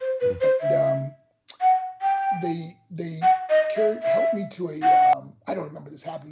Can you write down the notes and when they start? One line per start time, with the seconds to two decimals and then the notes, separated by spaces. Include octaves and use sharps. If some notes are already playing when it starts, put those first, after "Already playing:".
0.01 C5
0.21 B4
0.41 C5
0.61 E5
1.61 F#5
2.02 G5
3.22 F#5
3.49 D#5
3.75 E5
4.02 E5
4.83 F#5